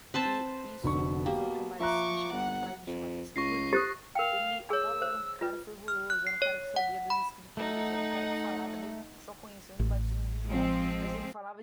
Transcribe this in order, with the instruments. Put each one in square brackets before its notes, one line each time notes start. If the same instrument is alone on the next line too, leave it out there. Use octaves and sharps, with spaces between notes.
[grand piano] C4 [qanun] B4 C5 A5
[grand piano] F1 D3 C#6 [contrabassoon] B2
[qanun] A#3 [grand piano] G4
[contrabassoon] F3 [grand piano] E5 A#5 F#6 [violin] C#6 D6
[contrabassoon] G1 [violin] F#5
[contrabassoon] F2
[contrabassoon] C#2 [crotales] C#6 A#6 C7
[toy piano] G4 [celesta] D#6 F#6 A6
[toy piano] A#4 G5 [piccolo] F5
[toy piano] G#4 C#5 [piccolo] E6
[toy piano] C5
F4 B4
[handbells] F6
F#6
C7
C#5
F#5
B5
[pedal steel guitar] A3 [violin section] D#4 F#5
[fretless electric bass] A1
[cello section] F3 G#3 C4